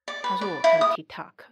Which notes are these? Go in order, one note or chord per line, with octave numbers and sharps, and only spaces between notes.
D5
B4
D5
E4
D#6